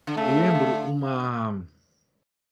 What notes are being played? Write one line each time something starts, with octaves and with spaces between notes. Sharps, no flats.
D3
C#3 A3
D3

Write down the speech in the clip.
lembro uma